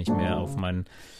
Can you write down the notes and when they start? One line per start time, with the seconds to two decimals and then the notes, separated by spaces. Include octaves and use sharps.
0.07 G#2 F#3 A3 D4 F#4
0.44 C#3